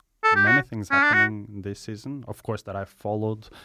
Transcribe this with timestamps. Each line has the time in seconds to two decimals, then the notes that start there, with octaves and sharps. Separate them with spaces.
0.24 A4
0.36 G4
0.47 F#4
0.91 C#4
1.03 D4
1.13 F#4